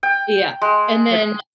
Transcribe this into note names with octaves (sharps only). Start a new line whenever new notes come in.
G5
G#3